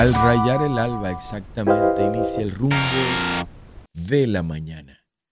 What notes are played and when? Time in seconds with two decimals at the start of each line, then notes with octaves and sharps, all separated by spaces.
0.13 F#5 B5 D6
1.67 E4 G4 B4 C5 D#5 F5
2.71 F2 A#4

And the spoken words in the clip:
Al rayar el alba exactamente inicia el rumbo de la mañana.